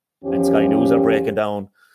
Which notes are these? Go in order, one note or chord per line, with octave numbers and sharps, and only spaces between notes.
E2 D#3 F3 C#4 G4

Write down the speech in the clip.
and Sky News are breaking down,